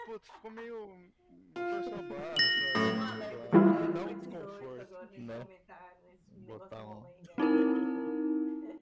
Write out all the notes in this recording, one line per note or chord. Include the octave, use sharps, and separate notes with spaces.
F4
A#6 F#7
F#2 A2
E3 G3 E4 F4
C4 D#4 E4 A#4